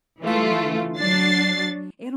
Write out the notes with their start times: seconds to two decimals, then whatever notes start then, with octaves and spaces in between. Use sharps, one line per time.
0.21 E3 A3 F4
0.98 F#3 D4 A6 C7